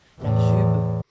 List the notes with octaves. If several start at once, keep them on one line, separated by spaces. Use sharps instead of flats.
E2 A2